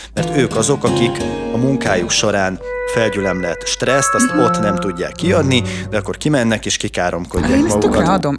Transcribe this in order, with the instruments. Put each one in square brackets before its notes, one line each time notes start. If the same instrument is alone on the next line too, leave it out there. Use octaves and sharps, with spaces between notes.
[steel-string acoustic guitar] D3 E3 F4
D3 G#3
G#2 C#3 C4 F4 G5 G#5
A#3 C#4 D#4 G#4 G#5
G3 A3
D5
[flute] B4
[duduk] C#5 [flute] E6
[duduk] F3
[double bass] G2 F#3
[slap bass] D2
[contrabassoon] G1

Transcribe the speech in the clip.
mert ők azok, akik a munkájuk során felgyülemlett stresszt, azt uh-huh. ott nem tudják kiadni, de akkor kimennek és kikáromkodják én magukat. Ezt adom,